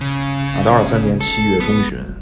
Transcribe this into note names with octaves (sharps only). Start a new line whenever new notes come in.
C#3
A4
B3